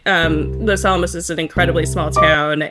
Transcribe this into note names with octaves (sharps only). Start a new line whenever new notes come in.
C2
C2 C3
D#5 D6